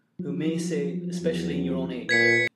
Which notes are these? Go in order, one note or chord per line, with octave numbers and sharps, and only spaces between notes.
F3 F#3
E2
A#2 B4 G#6 B6 C#7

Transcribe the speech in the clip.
who may say, especially your own age,